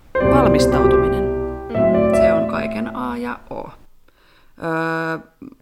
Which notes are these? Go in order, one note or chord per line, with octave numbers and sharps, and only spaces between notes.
C5
C2 B2 G3 C4 D5
C5
G4
G4
A2 F#3 C4 E5
D5
E5